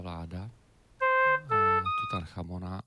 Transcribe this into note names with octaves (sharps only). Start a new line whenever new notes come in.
C5
A4
D#6